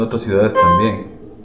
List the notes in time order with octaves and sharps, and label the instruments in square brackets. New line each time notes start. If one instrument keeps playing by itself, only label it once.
[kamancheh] C5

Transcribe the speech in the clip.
otras ciudades también?